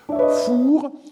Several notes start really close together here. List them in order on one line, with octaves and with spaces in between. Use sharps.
D4 E5 C#5 B4 D#5